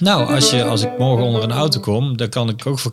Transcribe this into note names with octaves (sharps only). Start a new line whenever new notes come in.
D4
D4
A3
B3
D4
B3
B3
G3
A3
G3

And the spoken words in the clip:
Nou, als, je, als ik morgen onder een auto kom, dan kan ik ook voor